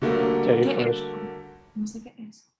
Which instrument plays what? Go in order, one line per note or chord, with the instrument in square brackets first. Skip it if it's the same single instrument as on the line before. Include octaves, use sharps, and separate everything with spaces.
[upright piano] D3 F#3 G3 A3 A#3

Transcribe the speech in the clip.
Teddy ¿Qué es Fresh. No sé qué es.